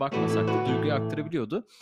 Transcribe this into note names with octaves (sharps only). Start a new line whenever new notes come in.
A2 E3 A3 F#4 B4
E4 A4
F#4 B4
A2 E3 A3